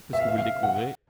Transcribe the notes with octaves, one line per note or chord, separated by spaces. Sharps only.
E5
F5
E5
F5
F#5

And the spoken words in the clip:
parce que vous le découvrez.